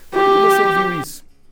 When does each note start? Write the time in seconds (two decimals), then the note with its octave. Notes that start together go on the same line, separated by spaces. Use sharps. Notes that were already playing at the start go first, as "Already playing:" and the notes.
0.15 G4